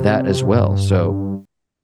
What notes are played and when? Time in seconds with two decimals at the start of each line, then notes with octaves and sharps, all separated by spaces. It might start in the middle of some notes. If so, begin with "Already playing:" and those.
Already playing: C3
0.47 G2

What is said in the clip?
that as well so